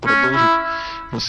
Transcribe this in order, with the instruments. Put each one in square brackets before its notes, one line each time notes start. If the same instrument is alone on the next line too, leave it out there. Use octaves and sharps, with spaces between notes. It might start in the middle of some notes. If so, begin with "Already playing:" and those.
[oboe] C#4
E4